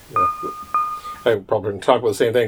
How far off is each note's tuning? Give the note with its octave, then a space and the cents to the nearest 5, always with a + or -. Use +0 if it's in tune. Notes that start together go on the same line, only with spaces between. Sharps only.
D#6 -30
D#6 -30